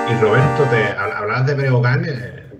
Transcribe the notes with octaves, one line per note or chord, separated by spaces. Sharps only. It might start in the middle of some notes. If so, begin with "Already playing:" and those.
Already playing: A#3 D4 G4
D5
D#5
G5
A5
G5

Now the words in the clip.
Roberto, te hablabas de Breogán, eh,